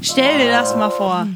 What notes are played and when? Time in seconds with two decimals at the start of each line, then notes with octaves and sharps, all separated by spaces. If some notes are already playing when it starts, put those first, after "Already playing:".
0.09 F4 E5
0.24 G3 D5
0.40 G3 C5
0.54 F4
0.70 F4 A4
0.85 F4